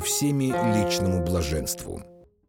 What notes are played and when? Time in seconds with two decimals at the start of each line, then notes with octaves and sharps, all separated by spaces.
0.01 G#4
0.50 F3 F4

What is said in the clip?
всеми личному блаженству.